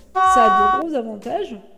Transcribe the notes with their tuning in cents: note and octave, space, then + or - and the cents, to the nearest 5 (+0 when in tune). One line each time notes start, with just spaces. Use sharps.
F#4 +25